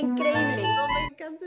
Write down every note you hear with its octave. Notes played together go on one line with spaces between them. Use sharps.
B3
C#6
A2 A5
A5 F#7
E1 B5 C6